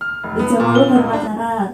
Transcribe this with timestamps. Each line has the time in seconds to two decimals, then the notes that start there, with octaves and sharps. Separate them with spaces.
0.01 F6
0.24 F1
0.39 B3
0.60 A#2
0.75 G7
0.95 C#2
1.13 D4